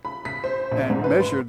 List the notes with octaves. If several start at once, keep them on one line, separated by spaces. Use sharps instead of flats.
B5
B6
C5
A#1
G#2
B4
C6